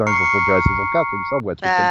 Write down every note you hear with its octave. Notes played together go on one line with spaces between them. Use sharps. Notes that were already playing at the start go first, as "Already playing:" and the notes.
A#5 C#6 F6 C7 C#7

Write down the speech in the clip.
hein, ils en font déjà la saison 4, il me semble, ou un truc comme